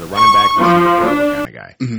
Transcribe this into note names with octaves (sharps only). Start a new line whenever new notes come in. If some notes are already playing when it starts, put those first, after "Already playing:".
C#6
F3
D4